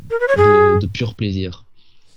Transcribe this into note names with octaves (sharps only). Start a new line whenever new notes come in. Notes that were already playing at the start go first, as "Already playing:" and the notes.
A#4
B4
C#5
G#4